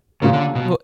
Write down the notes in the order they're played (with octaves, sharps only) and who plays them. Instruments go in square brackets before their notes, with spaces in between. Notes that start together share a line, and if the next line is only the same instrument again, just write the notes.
[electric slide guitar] C#3 [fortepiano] A#3 C#4 F4
[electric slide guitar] D3
B2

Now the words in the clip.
Mm. vår-